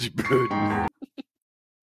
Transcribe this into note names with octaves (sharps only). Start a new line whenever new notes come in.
C#6 C7
G#2 G5
E2